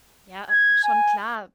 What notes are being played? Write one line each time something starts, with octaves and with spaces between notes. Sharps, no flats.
G#6
G#5